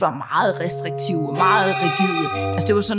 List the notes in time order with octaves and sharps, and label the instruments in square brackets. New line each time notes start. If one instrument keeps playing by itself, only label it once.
[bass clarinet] C#3
[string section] G4 D#6
[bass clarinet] G2